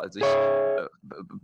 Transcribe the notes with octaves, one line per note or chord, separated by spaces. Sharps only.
G#4 C#5 E5